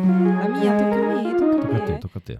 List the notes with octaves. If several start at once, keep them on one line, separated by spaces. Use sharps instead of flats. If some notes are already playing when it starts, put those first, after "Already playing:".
Already playing: F#3
F4
G#4
G#3
A#4
G#4
F4
D#4
C#4
G#4
G#4